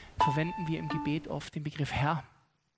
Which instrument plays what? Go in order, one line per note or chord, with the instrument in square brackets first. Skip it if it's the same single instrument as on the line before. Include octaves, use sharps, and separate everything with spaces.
[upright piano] A5 [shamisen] B5
[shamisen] D4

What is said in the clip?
verwenden wir im Gebet oft den Begriff Herr.